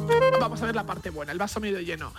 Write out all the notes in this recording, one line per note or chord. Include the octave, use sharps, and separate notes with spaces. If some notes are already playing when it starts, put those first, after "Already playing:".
Already playing: D#3 G#3 D#4
A#4
C5
C5